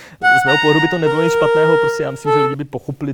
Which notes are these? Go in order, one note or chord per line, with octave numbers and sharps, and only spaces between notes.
F#5
A#5
A#4
A4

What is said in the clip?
z mého pohledu by to nebylo nic špatného, prostě já myslím, že lidi by pochopili